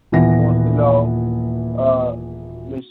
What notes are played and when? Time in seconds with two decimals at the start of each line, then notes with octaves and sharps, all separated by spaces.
0.12 D#1 A#2 E3 B3 A#6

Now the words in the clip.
wants to know, uh, Miss